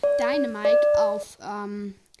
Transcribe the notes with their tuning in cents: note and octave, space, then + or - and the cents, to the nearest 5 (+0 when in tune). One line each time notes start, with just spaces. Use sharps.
D5 -30
D5 +15